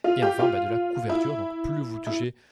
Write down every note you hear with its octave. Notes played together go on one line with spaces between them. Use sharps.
F4
G4
F4
E4
E4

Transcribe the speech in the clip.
et enfin bah, de la couverture, donc plus vous touchez